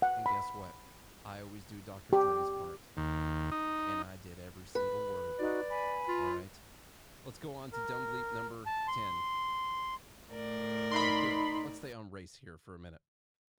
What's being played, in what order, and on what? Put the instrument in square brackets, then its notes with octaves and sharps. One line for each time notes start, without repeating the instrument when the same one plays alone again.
[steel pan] F#5
B5
G4
[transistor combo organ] D#2
D#4
[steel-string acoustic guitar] B4
[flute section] D#4 F#4 [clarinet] D5
[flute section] G#5 B5
[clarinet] F4
[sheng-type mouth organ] A#4
A5
C6
[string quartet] A2 A#4 D5
[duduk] D#4 [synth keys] B5 C6